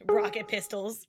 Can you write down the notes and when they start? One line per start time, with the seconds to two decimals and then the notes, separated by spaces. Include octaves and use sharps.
0.09 G#4